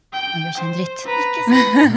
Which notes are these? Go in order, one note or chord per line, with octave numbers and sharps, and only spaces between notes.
G5
C5
B4 A#5
B4 A#6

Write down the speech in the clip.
Man gjør ikke en dritt. Ikke sant?